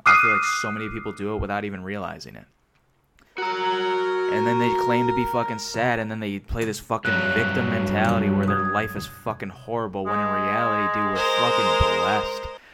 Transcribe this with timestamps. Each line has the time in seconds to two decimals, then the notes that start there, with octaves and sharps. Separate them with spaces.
0.06 D6 D#6 F6 F#6 C7 D#7
3.38 F#4 A#4 A#5
7.05 G2 F#3 F#6
8.48 D#6 G#6
10.07 G#3
11.16 A#4 C5